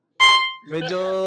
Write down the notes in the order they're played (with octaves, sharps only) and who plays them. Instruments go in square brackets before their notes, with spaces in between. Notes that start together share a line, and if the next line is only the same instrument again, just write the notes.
[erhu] C6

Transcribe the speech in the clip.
Medyo